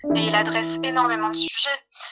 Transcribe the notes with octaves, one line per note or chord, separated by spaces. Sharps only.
D4
E3 E4